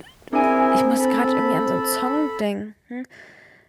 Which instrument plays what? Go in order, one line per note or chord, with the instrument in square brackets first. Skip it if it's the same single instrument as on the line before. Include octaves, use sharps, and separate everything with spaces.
[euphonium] C4 [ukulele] D4 G#5 [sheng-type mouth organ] E4 G#4 A#4
[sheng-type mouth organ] A4 B5